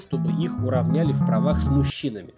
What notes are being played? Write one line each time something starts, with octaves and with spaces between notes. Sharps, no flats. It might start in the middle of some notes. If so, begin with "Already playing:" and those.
E3
G#3
B3
G#2
E3
G#3
C#3
F3
A3
D#2
C#3